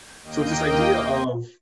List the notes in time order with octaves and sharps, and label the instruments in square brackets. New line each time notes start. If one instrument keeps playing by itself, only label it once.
[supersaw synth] D#2 A#3 D#5 G5